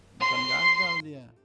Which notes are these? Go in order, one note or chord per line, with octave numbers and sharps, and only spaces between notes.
C6